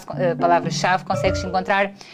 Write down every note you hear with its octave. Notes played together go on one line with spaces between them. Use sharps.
D3 B3
C4 F4 A4 E5 F5 G5
D3 E3 F#3
A#2 D3 C#5 D5 E6 D7
B1 F2 D4 D5 D#5 F6
A#4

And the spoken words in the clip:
eh, palavras-chave, consegues encontrar